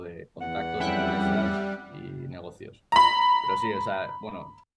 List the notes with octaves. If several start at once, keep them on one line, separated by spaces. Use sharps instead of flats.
E2 F#5
F2 G3 C#4 E4 E5 G5 F#6
A#5 B5